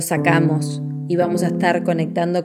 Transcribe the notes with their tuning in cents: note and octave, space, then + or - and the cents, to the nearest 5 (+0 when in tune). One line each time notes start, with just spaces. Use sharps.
D3 +0 C4 -25
F3 -20 G#3 +0 B3 +0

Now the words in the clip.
sacamos y vamos a estar conectando